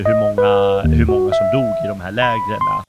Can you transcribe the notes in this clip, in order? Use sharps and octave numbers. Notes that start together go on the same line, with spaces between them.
D#5
B4
D#2
F#4
E5
B5
C6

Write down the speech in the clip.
hur många, hur många som dog i de här lägren